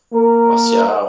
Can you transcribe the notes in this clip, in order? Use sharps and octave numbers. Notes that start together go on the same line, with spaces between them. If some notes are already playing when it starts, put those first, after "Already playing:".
A#3 A#4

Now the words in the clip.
marcial,